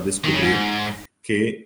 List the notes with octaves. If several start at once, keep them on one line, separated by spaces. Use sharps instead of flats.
D#3
C#3
G#2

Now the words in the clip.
descubrir que